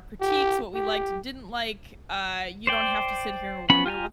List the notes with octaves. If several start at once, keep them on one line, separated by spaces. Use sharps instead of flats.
G4
G4
C5 D5 G5
F3 B3 C#4 B5
F4 G4 G#5 A#5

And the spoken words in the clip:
critiques, what we liked and didn't like, uh, you don't have to sit here and wonder what